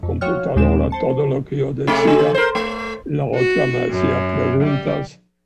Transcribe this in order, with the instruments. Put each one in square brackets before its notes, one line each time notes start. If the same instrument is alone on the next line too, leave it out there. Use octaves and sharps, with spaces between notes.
[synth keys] F2
F3 F#4 C#5 G5 C#6 F6
D#2 A#2 G#3 C4 D7 E7
C5 A5 C#7
[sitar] C3 A3
C#3
A#4 C5
A3
[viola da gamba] F#4
F#2
G3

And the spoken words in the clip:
computadora, todo lo que yo decía, la otra me hacía preguntas